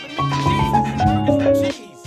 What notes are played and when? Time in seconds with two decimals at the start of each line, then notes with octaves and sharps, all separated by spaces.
0.19 C#3 C#6
0.32 B5
0.46 C#2 B5
0.59 A5
0.73 A3 G#5
1.00 G#2 F#5
1.28 C#4 D5
1.46 C#5